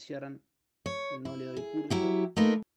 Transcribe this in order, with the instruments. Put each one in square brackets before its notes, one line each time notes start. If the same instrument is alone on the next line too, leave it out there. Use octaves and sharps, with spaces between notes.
[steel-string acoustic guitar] C#5
E4
G#4
F#3 E4 G4
A3 A#3 D#4 F4 A#4 B4